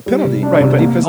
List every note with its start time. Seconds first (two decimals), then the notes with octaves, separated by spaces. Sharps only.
0.06 G3
0.24 C3
0.43 D4
0.60 C3
0.79 A#3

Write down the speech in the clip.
penalty right, on the but defensive.